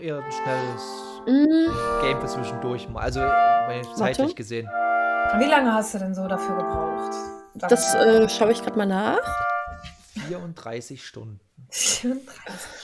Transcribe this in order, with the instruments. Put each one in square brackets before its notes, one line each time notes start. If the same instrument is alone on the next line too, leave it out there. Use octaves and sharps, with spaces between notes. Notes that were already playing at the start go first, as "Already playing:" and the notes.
[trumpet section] A3 C4 G4 A4
G3 A#3 E4 G4 A#4 D5
A#3 F4 D5 F5
A#3 E4 G4 D5 F5
A3 E4 G4
G3 A#3 E4 E5 G5
D5 F5